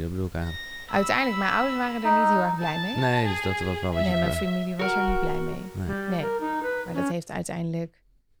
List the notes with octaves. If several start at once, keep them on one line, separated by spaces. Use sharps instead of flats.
A#6
B5 E6
D#4
A5
G#4
E5
F#4 A#4
G3
A#4
D#4
B4
C#4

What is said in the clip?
Dat bedoel ik eigenlijk. Uiteindelijk, mijn ouders waren er niet heel erg blij mee. Nee, dus dat was wel wat nee, je... mijn ver- familie was er niet blij mee. Nee, Nee, maar dat heeft uiteindelijk,